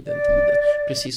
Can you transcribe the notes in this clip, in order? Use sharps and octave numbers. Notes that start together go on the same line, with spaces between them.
D5